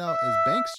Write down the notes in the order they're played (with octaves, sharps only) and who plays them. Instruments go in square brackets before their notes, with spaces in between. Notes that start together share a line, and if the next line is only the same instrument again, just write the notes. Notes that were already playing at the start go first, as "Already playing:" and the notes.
[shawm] E5